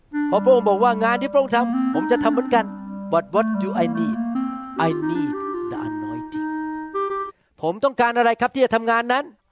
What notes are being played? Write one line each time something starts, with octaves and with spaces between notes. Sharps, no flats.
D4
G3
A#3
C4
D#4
D4
C4
G3
A3
G3
A#3
A3
A#3
C4
G4
F4
D#4
D4
G4
F4
D#4
D#4
G4
G4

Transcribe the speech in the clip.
เพราะพระองค์บอกว่างานที่พระองค์ทำผมจะทำเหมือนกัน but what do I need I need the anointing ผมต้องการอะไรครับที่จะทำงานนั้น